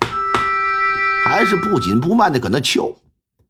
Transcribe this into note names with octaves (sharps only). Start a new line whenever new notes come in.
G4 E6